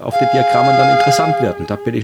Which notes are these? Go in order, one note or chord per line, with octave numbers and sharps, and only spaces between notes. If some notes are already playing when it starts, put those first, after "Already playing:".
G#4 F5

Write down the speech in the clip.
auf den Diagrammen dann interessant werden. Da bin ich